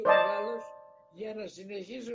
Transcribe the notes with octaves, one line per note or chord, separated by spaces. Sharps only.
C5 D5 D#5 A5